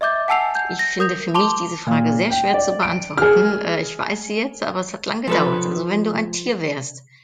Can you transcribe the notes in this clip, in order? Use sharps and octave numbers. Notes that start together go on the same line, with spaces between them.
D#5 E5 D6 G6 A6
F#5 G#5 A5 E6 C7 F7
G6
A#6
A#4 D#6 G6 F7
A5 C6 D6 F7 G7
A#2
G5
D5
D7
G#4 F6
F3 A4 B4